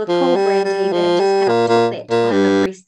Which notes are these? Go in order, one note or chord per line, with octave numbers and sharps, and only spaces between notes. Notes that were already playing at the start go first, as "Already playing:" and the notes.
F3
G3
G3
F3
G3
A#2
A#2
A#2
G2